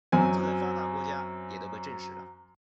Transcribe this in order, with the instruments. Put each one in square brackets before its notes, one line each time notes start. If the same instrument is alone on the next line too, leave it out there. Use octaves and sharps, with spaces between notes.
[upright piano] F#2 F#3 C4 G#5